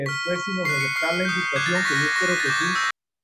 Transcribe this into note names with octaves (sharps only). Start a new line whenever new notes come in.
C#6 F6 B6
C#6 F6
C#6 F#6 C7
C#7
C#6 F6 C7
D#6 G6
D6 F#6 G#6
A6
A#6
C#6 F#6 B6
A#6
A#6
C#6 F#6 A#6
B6
A6
D6 G6 A#6
G#6
E6 G6